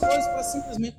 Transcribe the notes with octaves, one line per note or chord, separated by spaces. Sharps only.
F5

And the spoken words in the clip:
coisas para simplesmente